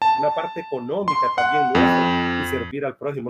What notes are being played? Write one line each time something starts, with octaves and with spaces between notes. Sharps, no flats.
A5
C6
F#5
F2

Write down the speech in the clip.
una parte económica también nuestra y servir al prójimo.